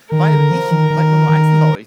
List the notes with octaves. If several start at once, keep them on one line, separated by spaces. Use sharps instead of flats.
D#3 A#4
D3
F3
D#3
D#3
D#3